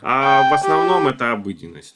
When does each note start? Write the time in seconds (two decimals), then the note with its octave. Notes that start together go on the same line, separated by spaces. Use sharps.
0.24 G5
0.64 G4